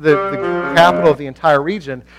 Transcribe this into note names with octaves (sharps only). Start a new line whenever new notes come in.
G3
F3
C#3
F2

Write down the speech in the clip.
the capital of the entire region,